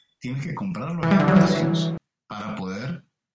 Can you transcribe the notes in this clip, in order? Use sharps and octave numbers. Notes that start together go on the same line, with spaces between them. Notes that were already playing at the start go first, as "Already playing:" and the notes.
E3
G3
D3
F#3
E3